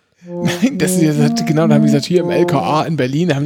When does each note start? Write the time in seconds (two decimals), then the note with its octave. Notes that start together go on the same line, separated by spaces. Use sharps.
0.22 F3
0.68 F#3
1.15 A#3
1.60 A3
2.07 F3